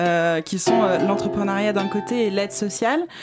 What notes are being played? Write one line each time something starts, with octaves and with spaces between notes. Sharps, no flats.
C#5
C3 F3 F#3
G#4
G5 A5